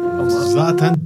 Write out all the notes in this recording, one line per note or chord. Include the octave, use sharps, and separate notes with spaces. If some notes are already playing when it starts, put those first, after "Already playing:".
Already playing: F4
F#4